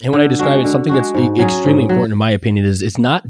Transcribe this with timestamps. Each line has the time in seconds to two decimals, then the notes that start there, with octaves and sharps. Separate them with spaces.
0.13 D3
0.39 G#3 D4 F#4
0.64 D3
0.89 G#3 D4 F#4
1.15 G#2
1.39 F#3 C#4 G#4
1.65 G#2
1.89 F#3